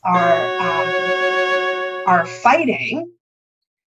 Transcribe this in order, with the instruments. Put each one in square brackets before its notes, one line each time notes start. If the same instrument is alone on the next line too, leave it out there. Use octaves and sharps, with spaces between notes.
[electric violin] F#4 C#5